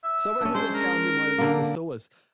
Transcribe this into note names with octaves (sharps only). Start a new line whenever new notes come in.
E5
C#4 D4
G#3 C5
A#4
D3 A#3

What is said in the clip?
Só pra refrescar a memória das pessoas,